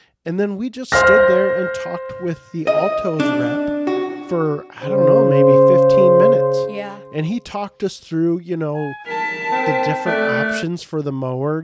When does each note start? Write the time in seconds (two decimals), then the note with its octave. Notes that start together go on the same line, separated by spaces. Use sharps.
0.92 C5 F6 A#6
2.67 D#5
3.20 D4
3.87 F#4
4.82 C#3 C5
8.73 G#5
9.06 A#4 A5 B6
9.51 C4
10.06 A3 D5 F#6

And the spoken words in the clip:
And then we just stood there and talked with the Altoz rep for, I don't know, maybe 15 minutes yeah, and he talked us through you know the different options for the mower.